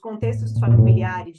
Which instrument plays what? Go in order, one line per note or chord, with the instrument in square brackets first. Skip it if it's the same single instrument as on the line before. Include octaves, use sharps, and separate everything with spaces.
[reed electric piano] A2
A#2
A#2
G2
A2